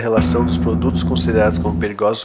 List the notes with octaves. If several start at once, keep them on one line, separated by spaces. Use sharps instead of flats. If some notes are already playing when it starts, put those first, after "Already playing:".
A#1 E2 F3 B3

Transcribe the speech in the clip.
relação dos produtos considerados como perigosos